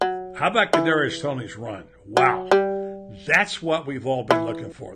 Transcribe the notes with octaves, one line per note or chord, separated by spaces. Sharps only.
F#3
E3
F#3
G3
E3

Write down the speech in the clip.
how about Kadarius Toney's run? Wow. That's what we've all been looking for.